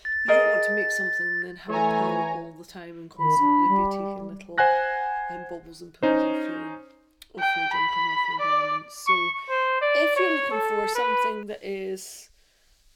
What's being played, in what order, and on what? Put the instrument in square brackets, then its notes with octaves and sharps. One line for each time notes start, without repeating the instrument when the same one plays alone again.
[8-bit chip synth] A6
[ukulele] G#4 A#4 D#5
[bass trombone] E3 [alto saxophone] A3 [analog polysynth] C#5 G#5 A#5
[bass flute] D#3 [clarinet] B5
[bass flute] D4
G3
[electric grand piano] C5 F#5 G#5 F#6 A#6
C#4 D#4 C5
[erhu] G5
B5
D5
[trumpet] C#6
C5
D5
C#5
A4
B4